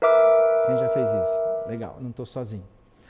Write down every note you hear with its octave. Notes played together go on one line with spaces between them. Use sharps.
A#4 B4 E5 D6 F6